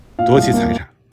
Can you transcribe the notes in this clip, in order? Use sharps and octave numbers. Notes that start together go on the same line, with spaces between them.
A#2 F5
C2
A#3